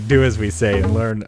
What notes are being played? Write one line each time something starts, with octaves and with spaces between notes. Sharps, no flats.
E2
E2
F#2